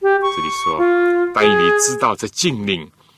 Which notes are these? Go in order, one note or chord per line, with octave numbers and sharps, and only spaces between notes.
G4
C#6
F4
G#4